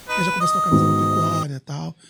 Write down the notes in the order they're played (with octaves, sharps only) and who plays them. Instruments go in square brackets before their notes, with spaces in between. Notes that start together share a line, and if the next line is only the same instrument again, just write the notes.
[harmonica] D#4 B4
D#5
[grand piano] G#2 D#3 B3 F#4